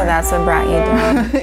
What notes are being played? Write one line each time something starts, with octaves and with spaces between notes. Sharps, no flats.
G4
A3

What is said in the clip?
But that's what brought you down.